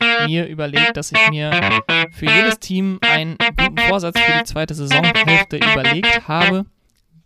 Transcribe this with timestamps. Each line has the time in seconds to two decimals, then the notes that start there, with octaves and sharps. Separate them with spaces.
0.01 A#3
0.76 A#3
1.15 A3
1.52 F3
1.62 G2
1.71 A2
1.90 E3
2.28 A3
3.03 A#3
3.41 A#3
3.59 C4
3.78 A#3
4.16 A#3
4.91 C4
5.04 A#3
5.15 A3
5.28 G3
5.62 A#3
5.67 A3
5.84 A#3
6.04 A#3
6.41 G3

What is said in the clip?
mir überlegt, dass ich mir für jedes Team einen guten Vorsatz für die zweite Saisonhälfte überlegt habe,